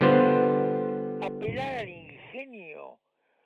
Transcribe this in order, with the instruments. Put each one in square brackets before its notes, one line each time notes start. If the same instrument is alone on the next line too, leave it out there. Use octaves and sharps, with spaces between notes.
[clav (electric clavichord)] D3 G3 B3 F4 C5